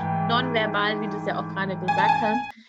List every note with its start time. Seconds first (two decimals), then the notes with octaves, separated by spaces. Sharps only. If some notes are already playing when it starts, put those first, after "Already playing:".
Already playing: G#2 E3 A3 G5
1.88 G#5
1.98 A5
2.09 G#5